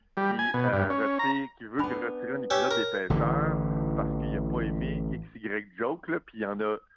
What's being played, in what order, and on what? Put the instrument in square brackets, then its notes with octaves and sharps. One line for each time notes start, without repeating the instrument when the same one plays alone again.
[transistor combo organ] G3
G#5
B2
G2
C#4
A#5
[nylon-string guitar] B3 D4 [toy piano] C#4 G#5 B5
[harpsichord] C#4 G4 E5 [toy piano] C#5
[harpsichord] A#4
[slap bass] A1 D3 E3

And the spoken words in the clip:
qui euh, retire, qui veut que retirer un épisode des pêcheurs parce qu'il n'a pas aimé XY joke, là, puis il y en a,